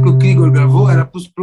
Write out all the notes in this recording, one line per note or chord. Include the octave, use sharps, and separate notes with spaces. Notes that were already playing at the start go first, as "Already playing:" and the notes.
Already playing: C3